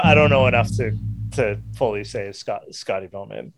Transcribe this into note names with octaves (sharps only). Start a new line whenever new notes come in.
A1 G#2 F3